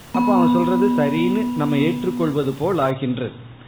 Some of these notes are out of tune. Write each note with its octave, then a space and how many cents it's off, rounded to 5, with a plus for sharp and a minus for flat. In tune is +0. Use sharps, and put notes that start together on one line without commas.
B3 -15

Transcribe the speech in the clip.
அப்ப அவன் சொல்றது சரின்னு நம்ம ஏற்றுக்கொள்வது போல் ஆகின்றது.